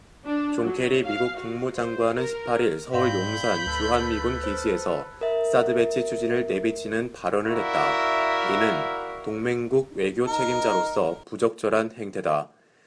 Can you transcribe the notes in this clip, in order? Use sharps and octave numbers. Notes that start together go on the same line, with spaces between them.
D4
F#3
F5
F#4
C5
A#4
G#2 C4 D5 F5 B5 C6 G6
D2 A4 B4
C5
A#4 E5
E4 F#4 A#4 D5 E5 F5
D#4 A#4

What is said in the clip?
존 케리 미국 국무장관은 18일 서울 용산 주한미군 기지에서 사드 배치 추진을 내비치는 발언을 했다. 이는 동맹국 외교 책임자로서 부적절한 행태다.